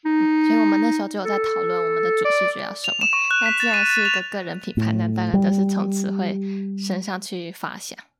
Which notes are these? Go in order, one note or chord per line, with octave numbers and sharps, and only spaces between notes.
D#4
A4
D5
F7
E7
C#6
F#6
B6
A6
D#7
A6
F7
A2
G3